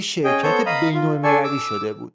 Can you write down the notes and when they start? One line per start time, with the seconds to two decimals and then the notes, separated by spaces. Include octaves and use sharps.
0.24 C#4 G#4 D#5 G5
0.43 B3 A4 C5 C#5 C#6 G6
0.66 D#5 F5 A#5 B5 D#6
0.94 F4
1.24 D4 A4 G#5 C#6
1.44 D6 E6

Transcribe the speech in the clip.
شرکت بین شده بود.